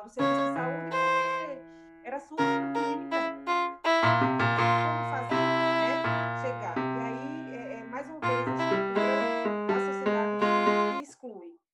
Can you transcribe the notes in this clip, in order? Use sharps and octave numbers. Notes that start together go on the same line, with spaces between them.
C#3 C#5
E3
C5
C#3 A#4
A#4
E4
F4
E4
A#2
C3
A#2
A#2 F4
C3 E4
A#2
C3
A#2 F4
C3
E4
G3
G#3 E4
A#3
G#3
G3
G#3
G#3 F4
G#3